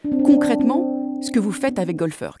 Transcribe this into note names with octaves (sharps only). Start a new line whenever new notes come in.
D4
C4
D4
D4
C4
B3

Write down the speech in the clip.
concrètement ce que vous faites avec Golfeur?